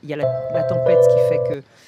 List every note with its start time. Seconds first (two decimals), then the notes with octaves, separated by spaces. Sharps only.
0.23 B2 C5 E5
0.54 C5 E5
0.71 B2
0.86 B4 D5